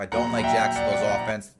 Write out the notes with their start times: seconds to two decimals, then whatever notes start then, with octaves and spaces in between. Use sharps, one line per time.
0.12 A#1 A#2 F#3 F#5 A#5
0.38 A#5
0.44 E5 G5
0.76 D5 F#5
0.92 D5 F#5
1.08 F#5 A#5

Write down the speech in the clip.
I don't like Jacksonville's offense.